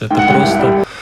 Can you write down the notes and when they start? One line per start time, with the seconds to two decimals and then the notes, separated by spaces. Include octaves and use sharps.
0.10 G#2 G5
0.19 F#5
0.27 G3 G5
0.43 C2
0.59 G3